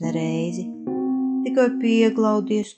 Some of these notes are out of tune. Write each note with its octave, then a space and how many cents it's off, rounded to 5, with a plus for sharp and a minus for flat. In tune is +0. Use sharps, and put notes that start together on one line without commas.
A#3 +0 D#4 +0
C4 +0 F#4 +0